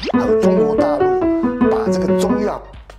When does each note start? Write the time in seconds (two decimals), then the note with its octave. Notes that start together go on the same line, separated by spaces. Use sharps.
0.14 B3
0.28 A3
0.43 F#3
0.56 A3
0.78 D4
1.00 F#4
1.21 E4
1.43 B3
1.61 B3
1.65 A3
1.86 F#3
2.08 F#3
2.29 B3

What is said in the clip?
还有中国大陆，把这个中药